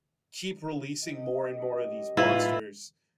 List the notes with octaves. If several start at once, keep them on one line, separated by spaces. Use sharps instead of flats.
F#2 G4 D#5
A2 E4 F4 B4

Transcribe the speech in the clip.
keep releasing more and more of these monsters,